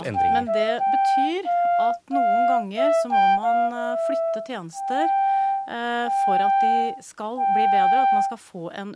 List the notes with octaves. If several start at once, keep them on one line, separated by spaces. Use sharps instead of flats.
G5
E5
G5
F5
F5
E5
G5
F5
E5
G5
G5
G5